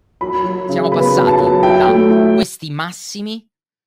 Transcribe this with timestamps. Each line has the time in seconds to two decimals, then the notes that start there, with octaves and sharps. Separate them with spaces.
0.21 F#3 B5
0.44 F#3
0.69 C#3
0.92 B3 B5
1.16 F#3
1.27 A5
1.39 F#3
1.63 E4 G5
1.87 A3
2.10 E4